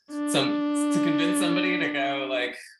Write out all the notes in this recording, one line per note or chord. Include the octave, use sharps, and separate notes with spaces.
D4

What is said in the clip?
some to convince somebody to go like